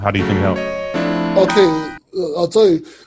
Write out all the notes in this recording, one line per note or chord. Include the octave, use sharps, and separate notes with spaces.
C#3 F#3 A3
C#5 D#5
F3 A3 C4 D4 E4
G5 A#5 B5 D#6 F#6 G6